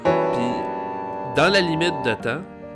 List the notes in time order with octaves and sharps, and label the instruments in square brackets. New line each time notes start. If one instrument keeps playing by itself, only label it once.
[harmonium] F#2 G3 A5 [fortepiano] E3 [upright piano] F#4 B4 C#5